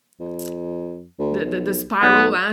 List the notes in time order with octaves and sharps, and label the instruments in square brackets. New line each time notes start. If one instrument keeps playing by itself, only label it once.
[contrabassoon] F2
D2
B1
[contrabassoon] B1 [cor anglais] B3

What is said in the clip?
de, de, spiral, hein?